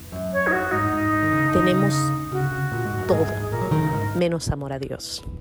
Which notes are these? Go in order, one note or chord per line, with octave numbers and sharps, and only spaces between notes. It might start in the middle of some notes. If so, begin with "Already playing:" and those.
F#2
C#5
D#4
F#4
G#2 D#4
G#2
G#2
D#3
C#3
D#3
C#3
C#3 F#4
C#3
A#2
G#2
F#2
A#4
G#2 G#4
F#2
G#2
A#2 A#4
F#3
D#3
C#3
G#2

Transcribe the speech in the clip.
Tenemos todo menos amor a Dios.